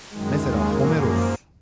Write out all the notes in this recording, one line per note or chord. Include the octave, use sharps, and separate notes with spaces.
F#2 D#3 G#3
D#2 C#3 G#3 F4
A#2 F#3 A#3
F#2 F3 A#3 G#4